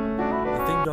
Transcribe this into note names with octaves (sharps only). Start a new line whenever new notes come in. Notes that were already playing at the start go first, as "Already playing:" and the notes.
Already playing: A3 C#4
D4 F#4
E4
D4 B4
C#4